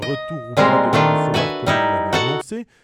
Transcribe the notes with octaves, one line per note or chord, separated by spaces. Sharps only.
D#5
A#2 G3 G#3 C4 A#4
D#3 A3 D4 F4
F#4 B4 E5 G#5
G3 D#4 E4
F#4 A4 F#5